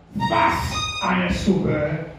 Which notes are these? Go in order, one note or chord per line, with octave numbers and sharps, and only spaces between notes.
A#5
D#6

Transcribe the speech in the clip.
face à un sauveur